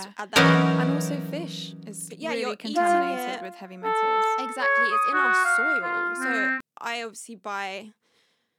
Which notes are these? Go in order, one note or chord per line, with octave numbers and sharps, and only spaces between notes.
E3 F#3 C#4 D#4 A#4
F4
A4
C#5
D#6
F#4
F5
F4
C4